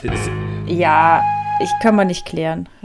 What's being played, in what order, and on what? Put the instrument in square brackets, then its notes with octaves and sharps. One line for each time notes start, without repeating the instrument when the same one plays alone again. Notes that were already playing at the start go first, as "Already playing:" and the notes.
[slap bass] G#1 G#2
[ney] G#5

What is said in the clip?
Ist, ja, ich kann man nicht klären.